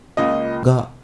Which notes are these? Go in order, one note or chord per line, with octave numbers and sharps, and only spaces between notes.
C#2 C#3 A#3 F4 D#5